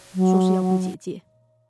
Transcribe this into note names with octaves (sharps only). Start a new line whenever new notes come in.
F#3